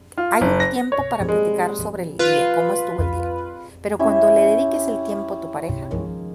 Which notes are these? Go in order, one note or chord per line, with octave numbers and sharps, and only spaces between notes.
F4
F#1
A#6
C#5
G#3
F4 B4
C#4 E4 G4 E5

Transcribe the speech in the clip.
hay un tiempo para platicar sobre el día, cómo estuvo el día pero cuando le dediques el tiempo a tu pareja,